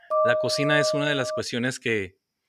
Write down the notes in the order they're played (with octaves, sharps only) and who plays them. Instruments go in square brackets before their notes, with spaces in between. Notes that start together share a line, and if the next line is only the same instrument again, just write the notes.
[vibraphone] D#5 D6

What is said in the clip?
la cocina es una de las cuestiones que,